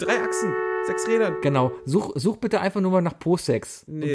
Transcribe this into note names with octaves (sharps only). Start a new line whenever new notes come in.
F#4 A4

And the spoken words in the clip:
drei Achsen, sechs Rädern. Genau. Such, such bitte einfach nur mal nach Pro-Sex und Nee.